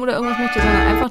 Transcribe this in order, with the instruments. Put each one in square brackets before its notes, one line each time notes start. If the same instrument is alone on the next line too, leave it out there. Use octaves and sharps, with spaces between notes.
[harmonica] D4 F#5 D#6
[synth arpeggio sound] C2 G#6 [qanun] E4 A4 [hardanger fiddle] G#4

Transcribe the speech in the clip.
oder irgendwas möchte, sondern einfach